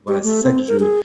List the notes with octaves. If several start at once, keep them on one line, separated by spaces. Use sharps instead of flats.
G4
A3
C4
A#4
G#4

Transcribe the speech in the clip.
Voilà, c'est ça que je.